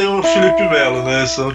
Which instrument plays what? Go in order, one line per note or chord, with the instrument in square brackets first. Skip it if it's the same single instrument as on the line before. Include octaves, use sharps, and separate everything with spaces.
[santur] E4